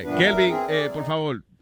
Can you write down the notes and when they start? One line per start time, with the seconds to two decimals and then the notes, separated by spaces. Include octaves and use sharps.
0.04 G2 A#2 E3 B3 D4 B4
0.25 A#4 E5
0.48 C4 G#4
0.68 D5
0.95 D#4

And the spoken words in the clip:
right. Kelvin, eh, por favor,